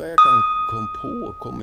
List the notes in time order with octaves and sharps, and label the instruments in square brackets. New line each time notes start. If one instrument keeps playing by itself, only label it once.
[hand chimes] D#6